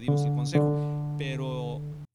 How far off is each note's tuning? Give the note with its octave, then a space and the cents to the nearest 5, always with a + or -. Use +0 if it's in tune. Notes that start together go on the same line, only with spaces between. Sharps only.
D3 -25
D3 +5